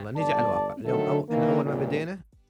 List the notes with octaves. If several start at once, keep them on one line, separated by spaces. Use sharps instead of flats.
G1 D5 A5
D3 D#3 F#3 A3 A4
D#3 E3 A#3
G#1 C#2 G2 A#2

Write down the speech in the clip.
يلا نيجي على الواقع. اليوم أو إحنا أول ما بدينا